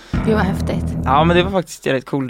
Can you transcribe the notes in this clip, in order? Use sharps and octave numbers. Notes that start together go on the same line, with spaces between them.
D#1 G#1 E2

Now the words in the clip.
Gud vad häftigt. Ja men det var faktiskt jävligt coolt.